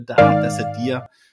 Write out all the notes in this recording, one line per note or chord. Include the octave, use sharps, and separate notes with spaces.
G#2 D#3 D5 F5